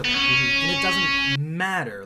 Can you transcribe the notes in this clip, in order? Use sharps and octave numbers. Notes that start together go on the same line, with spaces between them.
B3
C#4